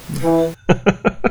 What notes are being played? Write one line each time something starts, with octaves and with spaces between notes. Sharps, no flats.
E3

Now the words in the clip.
Mm.